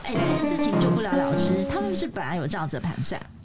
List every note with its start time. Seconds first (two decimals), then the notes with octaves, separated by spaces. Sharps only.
0.14 F2 C#3 F3 E4
0.30 D#4
0.44 D4
0.59 D4
0.73 D#2 C#3 F3 D#4
1.12 C#4
1.32 G#2 F3